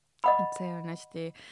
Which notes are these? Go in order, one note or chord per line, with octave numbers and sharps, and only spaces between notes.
D#5 F#5 B5